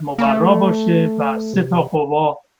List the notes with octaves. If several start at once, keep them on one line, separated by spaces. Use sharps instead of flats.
A#3
A3
C3